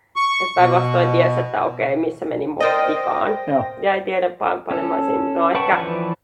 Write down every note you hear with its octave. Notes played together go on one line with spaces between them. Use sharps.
C#6
B2
A#4 C5 D5 D#5 G5 A#6
C#4 A4
B4 F#5 G5 A5 C#6
E3 F3 D4 B4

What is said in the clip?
että päinvastoin ties, että okei, missä meni mo- vikaan. Joo. Ja ei tiedä paljon, paljon mä olisin, no ehkä